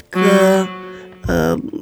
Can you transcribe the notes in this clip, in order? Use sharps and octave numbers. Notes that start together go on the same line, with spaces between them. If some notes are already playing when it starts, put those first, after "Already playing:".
F#3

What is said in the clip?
că uh,